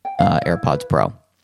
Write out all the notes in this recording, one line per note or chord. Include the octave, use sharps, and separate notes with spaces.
G5
F5
E4
B4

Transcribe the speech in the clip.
uh, AirPods Pro